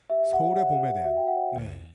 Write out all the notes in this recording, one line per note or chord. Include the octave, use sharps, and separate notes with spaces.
G4 E5
G4
F#5
C#5
C#5 F#5
G4
G4
F#4 E5
F#4 G5
F#5
C#5